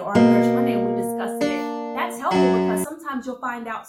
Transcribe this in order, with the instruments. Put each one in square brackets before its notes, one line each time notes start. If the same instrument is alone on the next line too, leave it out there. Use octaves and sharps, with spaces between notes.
[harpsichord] B2 [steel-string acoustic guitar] A#3
[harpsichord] D4
F#2 F#3